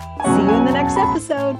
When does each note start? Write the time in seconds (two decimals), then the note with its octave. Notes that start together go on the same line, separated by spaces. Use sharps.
0.20 G#5
0.24 B2 F#3 C#4 F#5
0.48 G#5
0.72 A5
0.96 B5